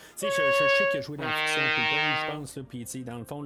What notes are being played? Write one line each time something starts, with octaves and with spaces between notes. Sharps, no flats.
C#5
D#3